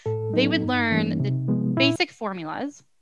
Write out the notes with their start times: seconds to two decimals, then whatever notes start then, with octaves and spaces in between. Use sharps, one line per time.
0.06 A2 A4
0.34 F#3 B3 D#4
0.63 G2
0.91 E3 G3 A#3 C#4
1.20 C3
1.48 F3 G#3 B3
1.77 A#2 E4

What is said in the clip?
they would learn the basic formulas.